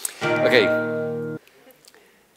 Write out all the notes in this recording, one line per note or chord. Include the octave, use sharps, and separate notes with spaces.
D#2 A#2 D#3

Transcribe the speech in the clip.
Ok.